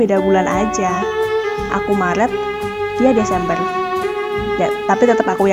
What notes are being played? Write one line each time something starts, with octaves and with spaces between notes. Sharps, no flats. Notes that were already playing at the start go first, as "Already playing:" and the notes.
D4
F#4
A4
G#4
G#4
F#4
G#4
A4